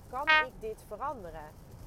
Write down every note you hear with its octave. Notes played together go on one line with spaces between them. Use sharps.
D#4